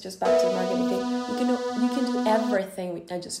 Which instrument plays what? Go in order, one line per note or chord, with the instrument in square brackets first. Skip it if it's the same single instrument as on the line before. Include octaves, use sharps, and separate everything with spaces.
[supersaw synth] B3 [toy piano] A#4 B4 E5